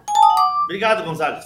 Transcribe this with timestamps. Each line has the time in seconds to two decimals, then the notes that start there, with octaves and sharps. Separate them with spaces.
0.08 G#5
0.15 A5
0.23 D#6
0.30 F#5
0.37 D6